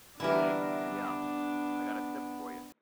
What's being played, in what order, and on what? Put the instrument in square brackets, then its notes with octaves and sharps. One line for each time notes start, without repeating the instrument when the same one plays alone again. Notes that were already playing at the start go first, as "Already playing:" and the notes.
[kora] D3 E3 G3 [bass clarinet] B3 [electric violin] D4 [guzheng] E4 A#4